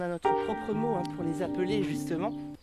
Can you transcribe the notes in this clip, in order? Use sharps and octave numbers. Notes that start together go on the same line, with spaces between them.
D4 G4 A#4
A3
D#3
D4
D4
D4
D3
C4
D3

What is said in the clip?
a notre propre mot hein, pour les appeler justement.